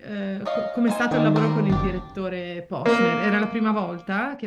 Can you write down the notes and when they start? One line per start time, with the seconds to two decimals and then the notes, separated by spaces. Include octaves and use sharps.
0.45 C#5 D#5 F5
0.87 D#4 C5 G#5
1.11 D#3 G#3 D4 E5
1.36 G3 A#4 C5
1.69 F#1 D4 G4
2.86 A#3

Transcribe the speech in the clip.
uh, co- come è stato il lavoro con il direttore Poschner. Era la prima volta che